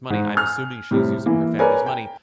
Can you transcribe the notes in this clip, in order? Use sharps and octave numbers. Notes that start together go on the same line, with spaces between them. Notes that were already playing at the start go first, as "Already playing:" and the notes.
G#2
G#5 F6
A2 C3 G3
E3 A#3
A#4 B4 C#5 D5 G#5
G5